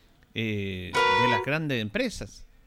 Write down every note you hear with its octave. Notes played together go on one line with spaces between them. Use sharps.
F#4 A#4 B4 A#5